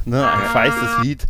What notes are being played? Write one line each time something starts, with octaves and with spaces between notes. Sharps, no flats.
A#3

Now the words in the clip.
ne, ein ja, feistes Lied.